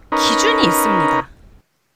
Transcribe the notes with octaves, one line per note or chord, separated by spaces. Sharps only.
C#4 D#4 A#4 B4